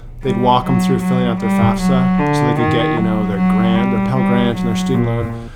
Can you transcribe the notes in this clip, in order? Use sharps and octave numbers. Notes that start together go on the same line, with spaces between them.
G3
F#3
F#3
G3
F#3
D3
D#3
F#3
F#3
G3
G3
F#3
A#2